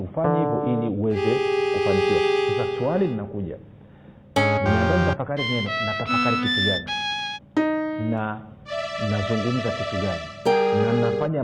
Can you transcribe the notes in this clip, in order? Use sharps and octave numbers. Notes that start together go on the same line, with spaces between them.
D3
G4 G#4
G#2 C#4
F2 G4
C6
E5
B3 E6
A6
G#5
D#4
D5 E5
G3 G#4 A#4 G5